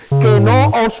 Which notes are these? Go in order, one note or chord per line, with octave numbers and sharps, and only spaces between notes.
C#3
B2
A2
G#2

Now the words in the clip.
que no os